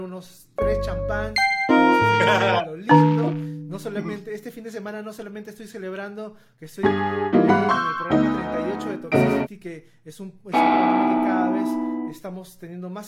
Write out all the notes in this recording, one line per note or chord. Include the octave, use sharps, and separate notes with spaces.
G1 C#5
G5 C7
C4 D#4 F4 A#4
A2
D#3 D4
G2 G#4 G#6
E3 G3 A#3 D#4 F4
G#2 G3 F5 F#5 B5 F#6
C6 C#6 E6 G6
D2 B3 D#4
E2 C#3 A3 F#4 D#5 D7
B3 D#4 E4 F#5 G#5